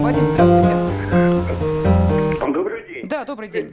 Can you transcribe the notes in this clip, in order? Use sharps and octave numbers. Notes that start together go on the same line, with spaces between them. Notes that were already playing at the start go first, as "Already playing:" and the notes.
Already playing: D3 D4
D#3
G2 F3 F4
F3 G#3
G2
F3
F2
D#3
F2 G3
D#3